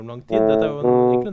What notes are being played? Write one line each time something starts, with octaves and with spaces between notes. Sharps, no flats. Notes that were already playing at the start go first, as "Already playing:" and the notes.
A2
B2